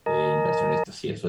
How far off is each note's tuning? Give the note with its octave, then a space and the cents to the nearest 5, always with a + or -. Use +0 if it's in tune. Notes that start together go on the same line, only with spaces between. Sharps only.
A#4 +0 D#5 +0 G#5 +45